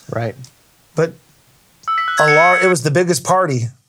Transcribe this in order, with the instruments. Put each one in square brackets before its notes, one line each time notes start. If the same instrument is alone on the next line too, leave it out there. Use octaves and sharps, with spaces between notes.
[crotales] E6
B6
F#6
G#6
C#7